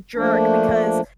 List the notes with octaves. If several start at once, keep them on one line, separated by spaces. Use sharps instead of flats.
F3 A3 A#3 D4